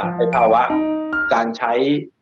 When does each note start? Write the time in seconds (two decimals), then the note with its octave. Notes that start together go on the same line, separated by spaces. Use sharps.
0.03 F3
0.33 D7
0.70 D#4
1.13 F6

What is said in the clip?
ไอ้ภาวะการใช้